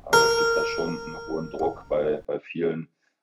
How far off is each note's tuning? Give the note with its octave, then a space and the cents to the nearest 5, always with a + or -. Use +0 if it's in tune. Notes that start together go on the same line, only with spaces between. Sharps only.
A#4 -15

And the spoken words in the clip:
Also es gibt da schon einen hohen Druck bei, bei vielen